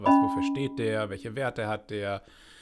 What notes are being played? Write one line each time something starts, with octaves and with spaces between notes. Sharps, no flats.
C#4 D#5 B5